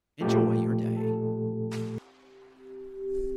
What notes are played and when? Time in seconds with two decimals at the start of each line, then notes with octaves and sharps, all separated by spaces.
0.21 A#2 F3 A3 G4
0.97 A4